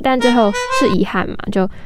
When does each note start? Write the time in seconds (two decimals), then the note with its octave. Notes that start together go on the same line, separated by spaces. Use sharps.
0.21 A#4
0.54 B4
0.70 C5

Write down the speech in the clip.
但最后是遗憾嘛，就